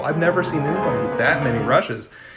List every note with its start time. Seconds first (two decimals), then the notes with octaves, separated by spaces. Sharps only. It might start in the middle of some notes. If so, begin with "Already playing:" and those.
Already playing: G3
0.09 G#3
0.23 C3
0.38 F2
0.53 C#3 G#3 G#4
0.68 D2 G#3 G#4
0.76 C5
0.83 F#3 B3 B4
0.98 C#3
1.12 A#3
1.27 D2
1.42 A#3
1.57 C#3